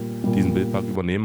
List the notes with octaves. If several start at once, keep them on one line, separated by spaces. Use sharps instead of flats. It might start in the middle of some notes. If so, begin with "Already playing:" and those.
Already playing: A#2 G3
A#2 G3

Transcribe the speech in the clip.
diesen Wildpark übernehmen.